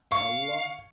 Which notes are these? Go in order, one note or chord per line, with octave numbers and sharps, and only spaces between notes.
F5 C#6